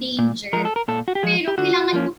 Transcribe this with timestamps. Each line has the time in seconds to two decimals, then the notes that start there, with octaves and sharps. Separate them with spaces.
0.19 A#2
0.53 F3 G#3 A#4
0.65 A4
0.76 A#4
0.88 A#2 A4
1.08 F#4
1.15 G4
1.23 F3 G#3 G#4
1.48 G4
1.58 D3 F#4
1.93 F3 A#3 C#4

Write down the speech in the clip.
danger. Pero kailangan ko